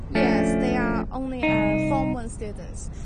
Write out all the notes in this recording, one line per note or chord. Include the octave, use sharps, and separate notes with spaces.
F3 A3 C#4 D4
C2 D#4